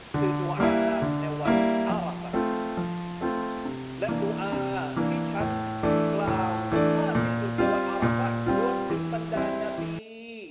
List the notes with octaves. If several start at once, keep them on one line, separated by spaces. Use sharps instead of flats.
D3
G3 A#3 E4
D3
G3 A#3 E4
F3
A3 C4 F4
F3
A3 C4 F4
C3
E3 A#3 D4
C3
E3 A#3 D4
A2
E3 A3 D4
A2
E3 A3 D4
A#2
G3 C4 F4
A#2
G3 C4 F4
E3
G3 C4 E4
E3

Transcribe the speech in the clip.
คือดูอาในวันอาราฟะและดูอาที่ฉันกล่าวมากที่สุดในวันอาราฟะรวมถึงบรรดานาบี